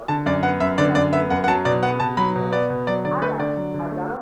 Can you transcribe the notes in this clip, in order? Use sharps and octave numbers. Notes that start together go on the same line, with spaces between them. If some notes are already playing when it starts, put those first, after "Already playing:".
D3 A5
F#2 D5
B3 F#5
F#2 E5
D3 D5
F#2 D5
B3 E5
F#2 F#5
F#5
F#3 A5
B2 D5
B3 F#5
B2 A5
F#3 B5
B2
B3 D5
B2
F#3 D5
D3 D5
A3 B4
D3 D5
F#3
D3
A3